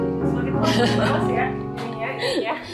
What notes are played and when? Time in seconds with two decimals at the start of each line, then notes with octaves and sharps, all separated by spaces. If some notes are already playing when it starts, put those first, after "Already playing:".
Already playing: D#2 C#3 F#3 C#4 A#4
0.21 D#2 C#3 F#3 C#4
0.54 A#2 G#3 C#4
0.87 A#2 G#3 C#4
1.21 C#3 G#3 F#4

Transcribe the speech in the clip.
semakin tua males ya ini ya ini ya.